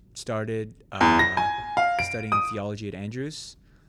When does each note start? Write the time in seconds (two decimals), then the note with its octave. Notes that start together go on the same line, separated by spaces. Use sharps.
1.01 E2
1.19 A#6
1.37 G#5
1.77 F5
1.99 D7
2.32 D#6